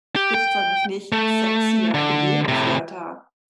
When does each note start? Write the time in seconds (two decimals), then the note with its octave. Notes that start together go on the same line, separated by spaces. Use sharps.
0.16 G4
0.34 G5
1.12 A3
1.94 D3
2.48 A2 C3